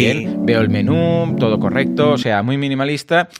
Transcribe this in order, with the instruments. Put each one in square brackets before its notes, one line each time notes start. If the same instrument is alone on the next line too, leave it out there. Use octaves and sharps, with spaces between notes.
[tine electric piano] F#3 A3 D4
G#2 F3 G#3 B3
C3 E3 G#3
C#3 F#3 A3 C#4 F4
F#3 B3 E4
B2 G#3 B3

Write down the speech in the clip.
bien, veo el menú, todo correcto, o sea, muy minimalista.